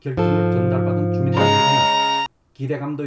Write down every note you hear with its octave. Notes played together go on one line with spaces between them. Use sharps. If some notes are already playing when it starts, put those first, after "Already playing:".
G#2 F3 A4
C#3 G#3 A#5